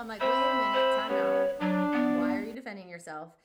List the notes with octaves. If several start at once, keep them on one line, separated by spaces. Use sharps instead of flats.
C4 C5 E5 B5
C5
G3 B3 C#4 C#5
F#3 D4
B3